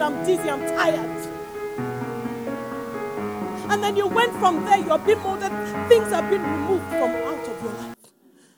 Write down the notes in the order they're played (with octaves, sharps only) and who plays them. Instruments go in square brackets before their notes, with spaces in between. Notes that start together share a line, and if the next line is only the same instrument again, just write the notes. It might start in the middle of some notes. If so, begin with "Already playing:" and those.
Already playing: [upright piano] E3 B3 G#4
E3
G#4
E4
E3
G#4
G#4
G#4
B2
A#3
A#3
C#4
A#3
G#4
G#2
F#3
G#2
G#2
F#3
G#2
F#3
F#3
F#2
G#3
G#3
F#2
G#3
G#3
F#2
F#2
E4
A#4
A#4
A#2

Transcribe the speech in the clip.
I'm dizzy, I'm tired. And then you went from there, you have been molded, things have been removed from out of your life.